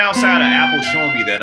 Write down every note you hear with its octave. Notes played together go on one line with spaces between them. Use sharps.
B3 C5
G5
F5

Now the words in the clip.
outside of Apple showing me that,